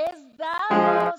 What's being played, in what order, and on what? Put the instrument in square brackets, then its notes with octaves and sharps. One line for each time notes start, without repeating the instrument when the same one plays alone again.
[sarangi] F3 [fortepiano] G#3 G#4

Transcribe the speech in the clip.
es dado